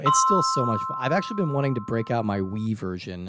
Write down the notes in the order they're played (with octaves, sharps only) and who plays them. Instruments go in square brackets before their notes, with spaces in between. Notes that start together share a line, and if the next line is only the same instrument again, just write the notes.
[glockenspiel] C6 E6